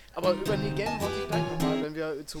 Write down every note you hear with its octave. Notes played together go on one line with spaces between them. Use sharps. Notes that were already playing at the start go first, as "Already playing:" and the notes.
G3 D#4 F4
D2 C3 D#4 C5
D#5 G#5 A5
B3 E4 F#4 G4 B4
D#2 A#2 E3 F4 C#5 G#5
C4 D#4 E4 G#4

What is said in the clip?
Aber über Neil Game wollte ich gleich nochmal, wenn wir zu.